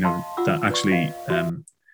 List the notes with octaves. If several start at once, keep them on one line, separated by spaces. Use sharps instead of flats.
D#5 F5 A5 C6
F4 F#5 D6 E6
B4 D5 C#6
D#5 F5
F#4 E5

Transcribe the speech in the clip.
know, that actually um,